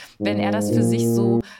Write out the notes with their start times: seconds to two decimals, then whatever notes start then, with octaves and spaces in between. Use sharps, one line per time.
0.20 G#2
0.70 A#2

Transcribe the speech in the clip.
wenn er das für sich so